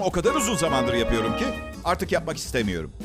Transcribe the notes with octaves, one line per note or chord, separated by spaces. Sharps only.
F#3 C#4 C#5
D#3 F#3 A#3 C#4
D#3 A#3 C#4 D#5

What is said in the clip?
O kadar uzun zamandır yapıyorum ki artık yapmak istemiyorum.